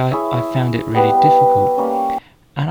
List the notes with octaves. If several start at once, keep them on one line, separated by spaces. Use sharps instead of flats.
E4 G#4 C#5 E5
G3 B3 G4 B4
G3 A#3 C#4